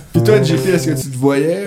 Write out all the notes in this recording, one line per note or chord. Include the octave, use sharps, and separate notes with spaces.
A#2
C3
C3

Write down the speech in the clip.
Puis toi, JP, est-ce que tu te voyais?